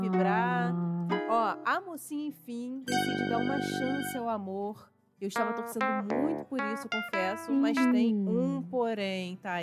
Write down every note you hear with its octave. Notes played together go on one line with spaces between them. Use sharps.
F#4 F#5
D#4 F4 G#4 B5
G1 F#5 G6
A#3
C4
D2
C#4
F5
E4
E4